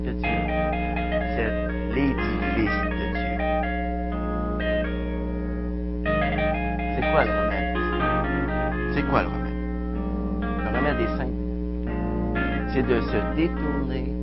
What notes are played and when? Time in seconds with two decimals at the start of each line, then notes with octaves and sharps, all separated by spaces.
0.24 F2 D#3 A#3 F5 G#5
0.48 D#5 G5
0.73 F5 G#5
0.96 F5 G#5
1.12 D#5
1.21 C#5 F5
1.45 C5 D#5
1.69 A#4 C#5
1.93 G4 A#4
2.17 G#2 G3 A#3 F4 G#4
2.42 C#4 F4
2.59 G#4
2.66 D#4 G4
2.83 D#5
2.91 A#4 C#5
3.15 C#5 F5
3.39 D#5 G5
3.63 C#5 F5
4.12 A#2 G#3
4.60 C5 D#5
4.84 A#4 C#5
6.06 G#2 D#3 D#5
6.21 C#5 F5
6.32 F5
6.38 D#5 G5
6.54 F5 G#5
6.79 F5 G#5
7.02 D#5 G5
7.21 F5
7.26 C5 D#5
7.51 C#5 F5
7.75 F4 G#4
7.93 F4
7.99 C3 F3 A#3 D#4 G4
8.24 C#4 F4
8.48 D#4 G4
8.72 F4 G#4
8.96 A#3 C#4
9.20 C4
9.45 C4
9.93 G#2 G3 A#3
10.42 A#3
10.58 C4
10.74 A#3 C#4
10.90 C4 D#4
11.87 A#2 F3 G#3
12.35 C#4 F4
12.52 C#4
12.60 C4
12.83 A#3 C#4
13.08 C4 D#4
13.32 C4
13.56 A#3 C#4